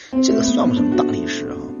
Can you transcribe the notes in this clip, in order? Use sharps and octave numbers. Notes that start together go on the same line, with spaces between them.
C4
A3
B3
B3
D4
F#4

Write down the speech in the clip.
这个算不什么大力士哈。